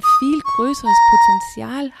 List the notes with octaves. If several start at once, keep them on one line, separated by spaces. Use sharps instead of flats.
D#6
C#6
A#5